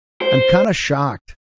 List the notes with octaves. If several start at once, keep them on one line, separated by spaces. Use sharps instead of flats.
C5